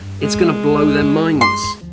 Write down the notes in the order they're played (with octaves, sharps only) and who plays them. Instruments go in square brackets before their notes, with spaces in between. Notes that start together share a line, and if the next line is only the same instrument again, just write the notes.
[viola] G#3
[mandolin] C6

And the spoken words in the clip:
it's going to blow their minds.